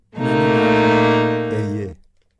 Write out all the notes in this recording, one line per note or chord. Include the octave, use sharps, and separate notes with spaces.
A#2 A3 A#3 D#4